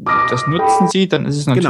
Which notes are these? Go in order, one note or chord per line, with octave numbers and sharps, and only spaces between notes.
D6 D#6 F6 A#6 D7
A4 G5 B5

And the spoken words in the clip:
das nutzen sie, dann ist es genau.